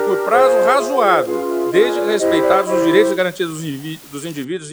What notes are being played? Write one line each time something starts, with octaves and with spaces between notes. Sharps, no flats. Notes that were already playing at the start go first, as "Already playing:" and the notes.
Already playing: D4 G4 A#4
F4 G#4 C5
A5
F4 G#4 C5 E5
F#5
F#5
E5
C#4 F4 G#4 B4 F5
E5
C#4 F4 G#4 B4 D#5
D#5
D5
D#5
E4 G4 C5 D#5
D5
E4 G4 C5 D#5
D5